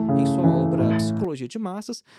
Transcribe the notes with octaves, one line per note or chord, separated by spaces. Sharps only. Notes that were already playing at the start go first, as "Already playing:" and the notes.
Already playing: E3 A3
C#3
E3
A2